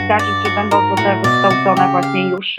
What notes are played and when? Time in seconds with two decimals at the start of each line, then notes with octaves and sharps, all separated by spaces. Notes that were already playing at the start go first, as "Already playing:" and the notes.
Already playing: G2 F#4
0.19 D5
0.45 F#4
0.71 G#2 A#4
0.97 A2 F#4
1.24 B2 D5
1.50 C3 F#4
1.77 C#3 G4
2.03 F5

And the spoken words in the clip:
zdarzyć, że będą to te wykształcone właśnie już